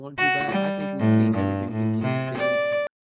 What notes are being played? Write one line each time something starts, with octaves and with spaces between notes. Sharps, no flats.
F#4
G3
A2
G2
A2
C3
D5